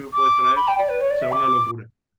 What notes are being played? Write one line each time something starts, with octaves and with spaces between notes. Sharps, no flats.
D6
B5
G5
D5
B4
C#5
D5
E5
D6